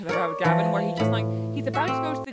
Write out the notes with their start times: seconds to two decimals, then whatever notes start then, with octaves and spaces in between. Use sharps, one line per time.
0.09 A#4 C#5 D5
0.45 E3 F3
0.97 A2 B5
1.74 F#4 E5
1.88 C4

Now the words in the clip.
I've ever had with Gavin, where he just like he's about to go to the